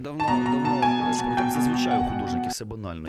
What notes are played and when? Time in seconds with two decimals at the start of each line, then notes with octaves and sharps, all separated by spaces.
0.20 A5
0.28 B2 A#5
0.46 B2 A#5
0.64 B2 A5
0.82 B2 G#5
1.01 B2
1.18 B2
1.37 B2 G5
1.55 B2
1.73 B2
1.91 B2 F#5
2.08 B2
2.27 B2